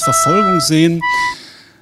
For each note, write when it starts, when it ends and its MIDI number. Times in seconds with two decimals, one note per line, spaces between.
0.03 0.63 76
1.02 1.29 83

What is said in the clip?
Verfolgung sehen.